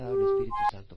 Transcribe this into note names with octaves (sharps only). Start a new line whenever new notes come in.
G4
G#5 C6